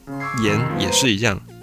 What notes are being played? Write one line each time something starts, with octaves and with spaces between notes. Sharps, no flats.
C#3
C#6 D6 E6 G#6 C7
F2 D#3 E6 C7
F3 G#3 A3 B3
B4 C5 A#5